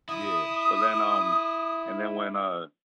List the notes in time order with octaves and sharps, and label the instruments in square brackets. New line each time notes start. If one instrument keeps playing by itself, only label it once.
[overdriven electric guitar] E4 [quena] D#6